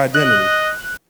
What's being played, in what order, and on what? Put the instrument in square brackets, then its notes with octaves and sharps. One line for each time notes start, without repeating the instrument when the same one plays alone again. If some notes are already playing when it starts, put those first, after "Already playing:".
[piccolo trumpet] D#5 [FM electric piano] F#6